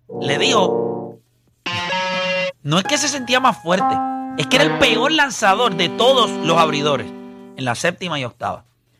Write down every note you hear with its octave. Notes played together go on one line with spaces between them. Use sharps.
A#2 D3 F#3 A4 A#4
F4 A5
C#5 A#5
G#5
C4
D#3 B3
G3 B3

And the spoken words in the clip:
le dijo, no es que se sentía más fuerte, es que era el peor lanzador de todos los abridores en la séptima y octava.